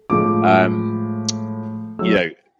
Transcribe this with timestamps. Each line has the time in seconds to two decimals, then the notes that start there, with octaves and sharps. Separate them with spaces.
0.10 A2 F3 G#3 D6
1.99 F#3 A3 E6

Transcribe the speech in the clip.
um, you know